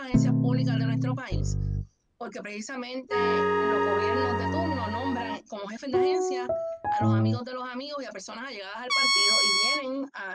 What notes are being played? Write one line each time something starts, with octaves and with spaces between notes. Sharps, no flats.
B2 D#3 A3 C4
G1
F#2 G#4 A#5
F#4
E5
G#5
A2
C#6